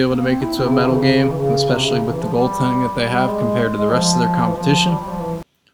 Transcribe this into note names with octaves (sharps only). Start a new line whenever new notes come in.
A#3
C4
E4
C4
C3
C#3
C3
E3
C#3
C#3
C#3
E3
C#3
C3
C#3
C#3
E3
F3
G3
G3
G3
G#3
G#3
F3
E3
F3
G3
G3
F3
E3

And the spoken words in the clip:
able to make it to a medal game, especially with the goaltending that they have compared to the rest of their competition.